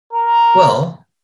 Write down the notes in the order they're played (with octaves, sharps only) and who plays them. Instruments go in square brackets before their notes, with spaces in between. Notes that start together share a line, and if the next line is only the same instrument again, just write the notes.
[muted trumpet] A#4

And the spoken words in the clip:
well,